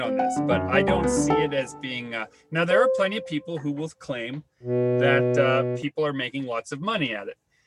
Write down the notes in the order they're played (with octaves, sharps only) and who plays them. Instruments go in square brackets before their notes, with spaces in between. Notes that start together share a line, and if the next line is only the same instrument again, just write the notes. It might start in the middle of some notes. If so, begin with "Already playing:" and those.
[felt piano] C4
F#5
D3
F#2
G3
C#2
B3
D3
A4
[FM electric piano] C5
[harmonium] B2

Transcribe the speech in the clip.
on this. But I don't see it as being. Uh, now there are plenty of people who will claim that uh, people are making lots of money at it.